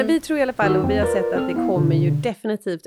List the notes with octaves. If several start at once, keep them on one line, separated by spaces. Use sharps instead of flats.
D#3 F#4 E6
E2 C4
F4 A#4 B4 D5
C4 A4 F6
B3 E4 F5
B2 D3